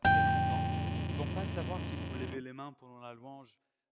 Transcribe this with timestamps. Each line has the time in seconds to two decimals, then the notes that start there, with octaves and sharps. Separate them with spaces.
0.05 F2 A2 D3 G5